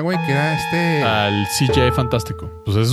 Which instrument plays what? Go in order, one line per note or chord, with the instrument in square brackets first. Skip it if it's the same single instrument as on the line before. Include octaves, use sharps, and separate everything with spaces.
[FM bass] E3 [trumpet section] A#4 G#5 A5
[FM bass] E2 [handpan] A4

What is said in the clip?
güey, que era este... Al CGI fantástico. Pues es